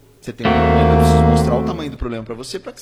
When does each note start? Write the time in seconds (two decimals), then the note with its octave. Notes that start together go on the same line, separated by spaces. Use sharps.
0.45 D#2 A3 A#3 C4 F#4